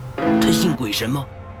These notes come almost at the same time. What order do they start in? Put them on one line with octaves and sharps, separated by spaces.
C#3 E3 A2